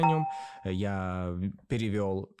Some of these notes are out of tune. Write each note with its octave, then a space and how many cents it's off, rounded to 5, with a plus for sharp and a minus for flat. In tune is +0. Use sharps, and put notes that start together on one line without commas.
G5 +0 A#5 -15